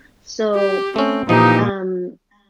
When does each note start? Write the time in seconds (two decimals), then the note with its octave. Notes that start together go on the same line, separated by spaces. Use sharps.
0.55 G4
0.96 A3 C4 C#4
1.29 A#2 E3 F3 D#4 G4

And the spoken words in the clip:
So, um,